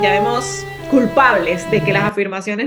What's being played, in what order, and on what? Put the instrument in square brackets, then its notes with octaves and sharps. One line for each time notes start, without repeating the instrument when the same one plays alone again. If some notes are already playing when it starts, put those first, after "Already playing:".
Already playing: [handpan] C#3 [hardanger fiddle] G#4
[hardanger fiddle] G4
E4
[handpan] D#3
C#3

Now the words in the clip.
ya vemos, culpables de que las afirmaciones